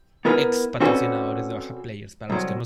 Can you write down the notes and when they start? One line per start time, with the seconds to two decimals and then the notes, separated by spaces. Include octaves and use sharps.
0.25 B3 E4 A#4 B4
0.80 C4 C#4 F#4 A4 B4 D5
2.30 C2 F#3